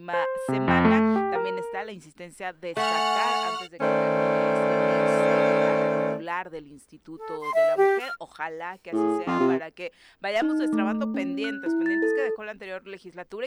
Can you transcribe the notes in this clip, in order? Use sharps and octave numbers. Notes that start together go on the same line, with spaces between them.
C5
C3
F2
A3
G4
A#4
A3 F#5 G#5 C#6 F6
D#3 A3 C#4 C5 D5
A4
C6
E5
G4
F6
A2 G#4
F2 F4
C3
D#4
A3
C#4
F#6
E4
A6
A4